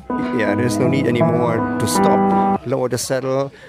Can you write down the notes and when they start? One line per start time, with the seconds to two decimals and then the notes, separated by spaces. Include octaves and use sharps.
0.10 B3
0.47 G#2
0.84 E3
1.21 E3
1.58 B3
1.95 G3
2.31 G3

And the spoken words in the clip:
yeah, there's no need anymore to stop, lower the saddle,